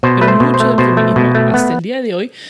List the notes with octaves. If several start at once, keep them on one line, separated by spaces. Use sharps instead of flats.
B2 C5
A3 B4
C5
B2
C5
A3
B2 C5
A3
B2
A3
B3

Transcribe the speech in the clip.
pero mucho del feminismo hasta el día de hoy